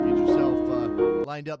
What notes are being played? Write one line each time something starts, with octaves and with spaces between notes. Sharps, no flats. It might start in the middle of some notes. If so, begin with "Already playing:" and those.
Already playing: C#2 C#3 D#4 F4
F4
D#4 F#4
F#4 A#4